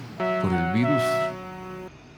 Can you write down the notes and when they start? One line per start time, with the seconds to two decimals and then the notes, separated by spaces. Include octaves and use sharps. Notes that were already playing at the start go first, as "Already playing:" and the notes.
0.19 F#3 E5
0.52 F#5
0.84 E5